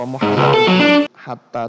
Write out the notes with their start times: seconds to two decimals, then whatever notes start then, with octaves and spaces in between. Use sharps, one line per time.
0.22 G#2
0.37 C#2
0.54 A4
0.67 F#3
0.80 D4